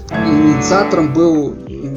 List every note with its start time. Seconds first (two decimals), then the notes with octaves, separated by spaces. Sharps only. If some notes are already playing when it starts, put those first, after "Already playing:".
0.11 G2 D3 E3 F#3 A3 G#6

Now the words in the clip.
инициатором был